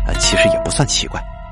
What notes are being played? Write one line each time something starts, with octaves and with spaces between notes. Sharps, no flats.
F4
A#3
E4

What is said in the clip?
其实也不算奇怪，